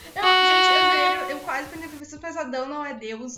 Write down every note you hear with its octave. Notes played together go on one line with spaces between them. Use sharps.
F#4